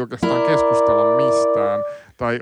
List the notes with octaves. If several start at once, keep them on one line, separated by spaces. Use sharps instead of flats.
E4 A#4 D5